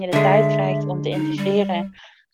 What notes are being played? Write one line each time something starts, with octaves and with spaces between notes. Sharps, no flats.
D3 G#3 E5
D#4
G3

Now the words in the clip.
je de tijd krijgt om te integreren,